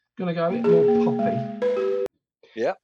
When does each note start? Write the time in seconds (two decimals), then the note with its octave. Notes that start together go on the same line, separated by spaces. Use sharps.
0.50 A#3
0.64 G#4
0.88 A#3
1.19 G#3
1.62 B4
1.77 G4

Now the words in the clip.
going to go a bit more poppy. Yeah.